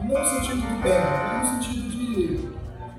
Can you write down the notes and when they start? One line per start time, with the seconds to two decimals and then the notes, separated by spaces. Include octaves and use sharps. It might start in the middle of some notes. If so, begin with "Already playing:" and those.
0.15 F5 F#5 C6 D6 D#6
0.47 F#5
0.62 A4 A#4 D5 F5 F#6
0.81 C4 D4 F4 D#5 F#5 G5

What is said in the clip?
Não no sentido do bem, mas no sentido de